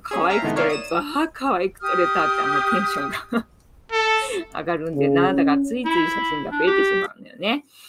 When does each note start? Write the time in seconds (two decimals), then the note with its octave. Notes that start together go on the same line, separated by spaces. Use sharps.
0.11 C3 C#4 G#4
0.29 E5 F5 G5 A#5
0.42 A2 C3 D#3 G#3 A3 B3
0.56 A#4 C#5 D5 E5 F5 C6
0.69 D#6 E7
1.81 G4 D#6 F6
3.92 A4
4.95 C#3
5.28 C#4
5.85 E4
6.52 D4
6.67 G4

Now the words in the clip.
可愛く撮れると、ああ、可愛く撮れたってあのテンションが上がるんでな。だからついつい写真が増えてしまうのよね。